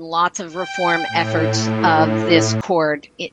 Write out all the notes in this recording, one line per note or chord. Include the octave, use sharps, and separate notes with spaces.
G5
A2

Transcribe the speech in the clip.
lots of reform efforts of this court